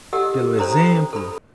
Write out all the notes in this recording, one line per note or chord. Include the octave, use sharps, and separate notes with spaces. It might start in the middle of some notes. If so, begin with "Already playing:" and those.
G4 A4 D#5 F#5 E6
C#4 A4 C5 A#5 B5 D#6
A4 B5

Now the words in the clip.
pelo exemplo,